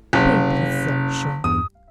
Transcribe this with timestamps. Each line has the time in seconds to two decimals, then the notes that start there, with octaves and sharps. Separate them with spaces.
0.13 F#1 C3 C#4
1.44 E2 G2 D#6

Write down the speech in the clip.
为彼此而生。